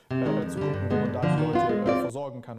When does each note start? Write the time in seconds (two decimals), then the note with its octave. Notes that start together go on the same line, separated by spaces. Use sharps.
0.11 C3
0.26 D#3 G#3
0.42 F2
0.57 D3 G3
0.74 G2
0.90 D3 G#3 B3
1.05 G2
1.22 D3 F3
1.38 D#3
1.53 B3 F4
1.69 G#3
1.86 C4 F4 B4 D5